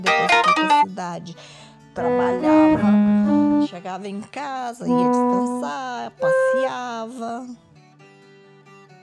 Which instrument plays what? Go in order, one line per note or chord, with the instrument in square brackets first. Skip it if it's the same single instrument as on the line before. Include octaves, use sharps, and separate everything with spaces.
[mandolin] A#3 G4 D#5
F4 A#4
D#5 D6
D#4
D4
[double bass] B3
D#4
G#3
D4
[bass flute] B3
C5